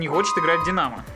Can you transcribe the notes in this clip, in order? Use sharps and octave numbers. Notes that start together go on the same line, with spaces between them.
B5 C6 D#6